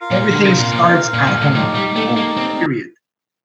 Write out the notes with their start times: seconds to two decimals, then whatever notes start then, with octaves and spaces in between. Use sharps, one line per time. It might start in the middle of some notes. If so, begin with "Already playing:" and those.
Already playing: F4 A#4 F5
0.11 A#2
0.31 D3
0.45 C3
0.59 A#2
0.72 A#2
1.14 A#2
1.27 G2
1.41 A2
1.55 A2 D#4 G4 D5
1.75 G3
1.96 A3
2.17 A#3
2.37 C4